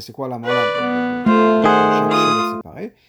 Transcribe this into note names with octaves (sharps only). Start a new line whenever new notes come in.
B4 D5
B3
A3 F4 C5
D#3 G#4 C5 F#5
F4 D#6